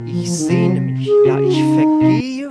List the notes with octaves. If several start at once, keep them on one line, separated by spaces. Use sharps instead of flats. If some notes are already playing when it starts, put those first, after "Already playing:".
Already playing: A#2
F3
F3
D#3
C3 F3
F#3
G#4
C#3 F#4
G#4
F#4
D#4
C3